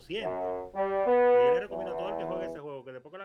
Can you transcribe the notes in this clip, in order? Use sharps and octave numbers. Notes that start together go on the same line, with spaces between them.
F#2
G3
B3
E2